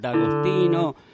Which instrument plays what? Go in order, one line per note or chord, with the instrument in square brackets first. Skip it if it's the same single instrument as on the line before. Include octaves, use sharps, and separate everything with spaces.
[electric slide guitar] D3 [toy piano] E4